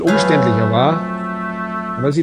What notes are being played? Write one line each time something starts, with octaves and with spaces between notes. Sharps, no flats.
F2 F#3 A3 G#4 B4 C#5 F5 A5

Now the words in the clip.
umständlicher war, aber sie